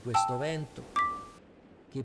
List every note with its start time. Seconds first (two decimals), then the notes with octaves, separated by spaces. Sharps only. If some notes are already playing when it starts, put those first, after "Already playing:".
0.14 G5 A5 E6
0.96 D6 B6